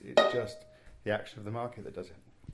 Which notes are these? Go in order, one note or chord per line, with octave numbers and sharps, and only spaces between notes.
D#5